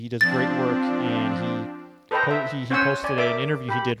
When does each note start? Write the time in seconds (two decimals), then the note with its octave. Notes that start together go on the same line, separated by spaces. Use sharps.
0.21 F3 C4 D4 A6
2.11 A4 B4 C5 D#5 G5 A#5
2.31 E5
2.70 C#4 C5 C#5 F#5 G#5 E6
3.04 D5 G#5
3.18 A#4 D5 E5 D6
3.69 G4 B5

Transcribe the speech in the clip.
he does great work and he po- he he posted an interview he did